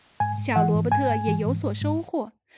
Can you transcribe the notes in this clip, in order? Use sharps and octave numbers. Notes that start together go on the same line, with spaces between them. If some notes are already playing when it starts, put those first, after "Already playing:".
G#2 G#5
G#2
E3 F#5
G#2
G#2 G#5
G#2
E3
G#2
G#2
G#2